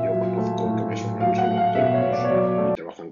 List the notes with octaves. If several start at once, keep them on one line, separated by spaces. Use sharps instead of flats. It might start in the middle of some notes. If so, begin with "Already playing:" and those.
Already playing: A#2 E5
F#3
A3
A2
A2
F#3 F5
F#5
A3
F5
B2 E5
C#5
B2
D5
C#5
F#3
D5
A3